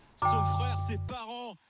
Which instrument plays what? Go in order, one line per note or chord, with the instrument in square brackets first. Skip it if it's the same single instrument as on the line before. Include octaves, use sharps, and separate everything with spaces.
[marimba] F#2 D3 [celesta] G5 D6